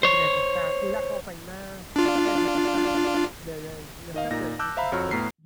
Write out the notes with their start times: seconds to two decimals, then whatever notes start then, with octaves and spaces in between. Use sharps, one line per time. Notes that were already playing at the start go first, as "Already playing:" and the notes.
0.03 C5 C#5
1.96 D4 F4
4.14 D#3 D#5 F5
4.31 A#2 D#4 A#6
4.59 A5 D6 E6 F#6 G6
4.77 C5 E5 F5 A#5 B5
4.92 F2 F#4 C#5 A#5 F6
5.11 A2 B3 A#5 B6 C7